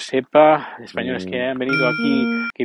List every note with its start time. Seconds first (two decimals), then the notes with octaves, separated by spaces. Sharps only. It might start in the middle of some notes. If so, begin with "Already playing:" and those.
0.95 F#2
1.69 D#3 F6 D7
1.98 A#3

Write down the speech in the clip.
sepa, españoles que hayan venido aquí, que